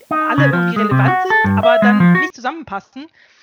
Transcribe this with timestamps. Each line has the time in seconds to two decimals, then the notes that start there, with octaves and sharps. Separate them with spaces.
0.11 D#4
0.38 C#3
0.53 F3
0.76 G#3
0.91 C3
1.08 F#4
1.30 A4
1.44 G2
1.63 E5
1.82 G#3
2.00 F3
2.15 F#4